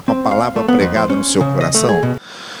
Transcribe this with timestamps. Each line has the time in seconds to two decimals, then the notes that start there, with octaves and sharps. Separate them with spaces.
0.08 C4
0.31 F5
0.56 A3
0.68 B3
0.81 F2
0.96 C5
1.10 C#4
1.41 C#3
1.61 D#5
1.75 A3
1.89 G#4
2.03 B2